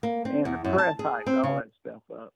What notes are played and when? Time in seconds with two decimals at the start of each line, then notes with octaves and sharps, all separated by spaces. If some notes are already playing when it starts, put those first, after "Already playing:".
0.03 A#3
0.25 C4
0.45 E2
0.64 F#2
0.78 A5
0.99 G#4
1.26 C4
1.44 C#3